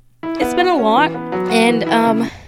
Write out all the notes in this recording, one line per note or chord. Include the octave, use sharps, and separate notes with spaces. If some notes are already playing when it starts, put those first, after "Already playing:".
E4
B3
F#4
C#4
E3
B3
F#3
F#4
E3
E4
C#3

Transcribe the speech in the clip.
It's been a lot and um